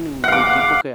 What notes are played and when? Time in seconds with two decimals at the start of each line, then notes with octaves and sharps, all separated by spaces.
0.24 F#5
0.28 F5
0.32 D6